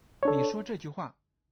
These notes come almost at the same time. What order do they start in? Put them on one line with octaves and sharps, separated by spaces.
C#5 D4 A4